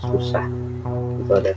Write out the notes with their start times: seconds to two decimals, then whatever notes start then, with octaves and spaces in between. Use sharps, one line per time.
0.03 B2
0.85 B2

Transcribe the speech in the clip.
susah. Gitu dan